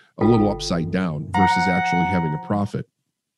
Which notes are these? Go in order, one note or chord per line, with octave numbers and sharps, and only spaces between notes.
G1 F4 A4 G5
F#2
F3 F#5 A#5